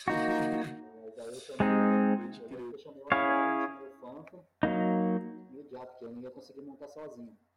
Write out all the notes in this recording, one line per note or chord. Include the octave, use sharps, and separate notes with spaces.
A#3 D#4 F#4
G#3 C4 D#4
C#4 E4 G#4 C#5 F5
F#3 A#3 D#4